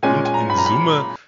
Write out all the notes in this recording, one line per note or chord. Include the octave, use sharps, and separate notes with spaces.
A#2 G#3 C#4 G#5
G#5
A#5
B5
A#5
B5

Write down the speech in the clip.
und in Summe